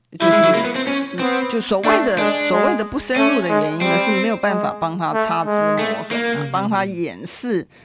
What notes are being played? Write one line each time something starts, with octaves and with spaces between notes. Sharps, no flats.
G3 E4
G#3
F#3
A#3
B3
C4
C#4
B3 C4
A3 D4
G#3 D4
G#3
A3 C#4
G#3
G3 C4
G#3
A3
G#3
A3
A#3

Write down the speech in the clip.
就是嗯嗯，就所谓的所谓的不深入的原因呢，是没有办法帮他擦脂抹粉呐、啊，帮他掩饰